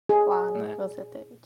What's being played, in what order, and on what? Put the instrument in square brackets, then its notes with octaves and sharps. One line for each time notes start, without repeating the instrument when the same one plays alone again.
[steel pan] G#4